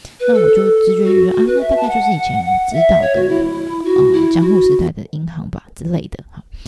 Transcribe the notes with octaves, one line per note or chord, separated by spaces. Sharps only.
B4
A4
A4
F#4
F#4
B4
E5
A5
F#5
F#5
E5
C#5
F#4
E4
F#4
E4
F#4